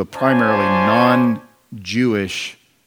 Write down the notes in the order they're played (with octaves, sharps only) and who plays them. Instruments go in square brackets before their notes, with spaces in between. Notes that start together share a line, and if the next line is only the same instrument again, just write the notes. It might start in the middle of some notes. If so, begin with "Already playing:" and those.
[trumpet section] C#4 F4 C5 D5 G#5 A5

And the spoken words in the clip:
a primarily non Jewish